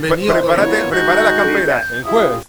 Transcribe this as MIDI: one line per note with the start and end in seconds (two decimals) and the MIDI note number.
0.21 0.59 72
0.62 0.89 58
0.62 0.89 59
0.62 0.88 64
0.62 0.89 65
0.62 0.90 73
0.92 1.71 51
0.92 1.71 56
0.92 1.71 63
0.92 1.73 66
0.92 2.03 91
2.04 2.38 49
2.04 2.27 64
2.04 2.38 65
2.04 2.38 67
2.04 2.36 87